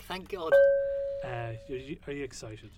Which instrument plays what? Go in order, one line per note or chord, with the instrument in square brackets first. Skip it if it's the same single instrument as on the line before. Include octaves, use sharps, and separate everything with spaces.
[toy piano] C#5